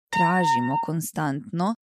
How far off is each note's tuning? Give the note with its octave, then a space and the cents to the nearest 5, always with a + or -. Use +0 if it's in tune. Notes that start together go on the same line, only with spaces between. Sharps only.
A#5 -25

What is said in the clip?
tražimo konstantno,